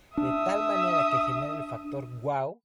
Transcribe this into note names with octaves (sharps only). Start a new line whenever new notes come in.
D4 E5 D#6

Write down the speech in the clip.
de tal manera que genera el factor wow,